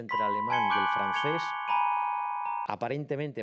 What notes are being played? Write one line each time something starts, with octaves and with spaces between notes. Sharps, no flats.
B5 C6 B6
G#5 A5 C6 G#6 C#7 G7
C#6 D6 F#6 G6 D7 F#7
C#6 G#6 C#7 F7 G7
G#5 A#5 B5 D#7
A#5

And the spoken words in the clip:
entre el alemán y el francés, aparentemente